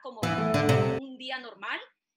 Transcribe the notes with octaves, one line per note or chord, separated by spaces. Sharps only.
E3 B3
A3
D3
C3